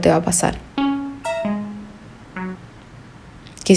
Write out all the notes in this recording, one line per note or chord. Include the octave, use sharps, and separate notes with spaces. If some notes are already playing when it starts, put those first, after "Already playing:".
C#4
E5 A#5 F6 E7
G#3
F#3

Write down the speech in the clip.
te va a pasar. Que